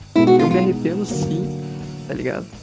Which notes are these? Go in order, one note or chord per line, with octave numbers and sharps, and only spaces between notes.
B2 G#3 B3 D#4 E4
F#4
F4
F4
D3 F#3 A#3